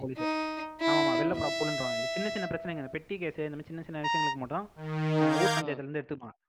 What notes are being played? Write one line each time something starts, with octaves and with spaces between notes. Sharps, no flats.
D#4
E4
E5
A#5
D#3
F5 A#5 D6 G6 G#6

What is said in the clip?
போலீஸ் ஆமாமா வெள்ள ம். ப்ராப்புலன்றாங்க இந்த சின்ன சின்ன பிரச்சனைங்க இந்த பெட்டி கேஸ் இந்த மாதிரி சின்ன சின்ன விஷயங்களுக்கு மட்டும் ஊர் பஞ்சாயத்துல இருந்து எடுத்துப்பாங்க.